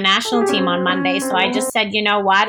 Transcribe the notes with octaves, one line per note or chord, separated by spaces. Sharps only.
A4
G#4
G4
C#4
C4
C#4
C4
A3
B3
C4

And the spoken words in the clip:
national team on Monday. So I just said, you know what?